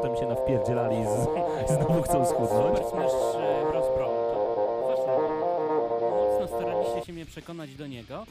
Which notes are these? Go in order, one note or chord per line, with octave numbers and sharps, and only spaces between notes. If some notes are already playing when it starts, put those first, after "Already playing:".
Already playing: A#2
C3
A#2
A#2
C3
A#2
G#2
A#2
D#3
F3
D#3
C3
C3
A#2
D#3
C3
F3
F3
D#3
C3
A#2
G#2
A#2
A#2
D#3
C3
C3
A#2
A#2
G#2
A#2
D#3
C3
A#2
G#2
A#2
G#2
A#2
C3
C3
C3
D#3
D#3
F3
D#3
D#3
A#2
A#2
A#2
G#2
A#2
A#2
G#2
A#2